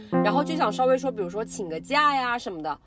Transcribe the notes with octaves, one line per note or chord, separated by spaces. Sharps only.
F3 C4